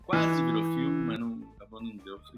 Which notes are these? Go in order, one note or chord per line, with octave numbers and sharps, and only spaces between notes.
E3